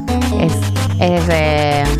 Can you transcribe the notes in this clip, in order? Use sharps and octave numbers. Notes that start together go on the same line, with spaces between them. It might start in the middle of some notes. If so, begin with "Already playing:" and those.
Already playing: C#4
B3
G#3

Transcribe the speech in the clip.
Es, es eh,